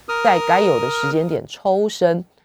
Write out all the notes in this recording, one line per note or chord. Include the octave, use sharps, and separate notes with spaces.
A#4 D#6 F6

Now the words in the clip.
在该有的时间点抽身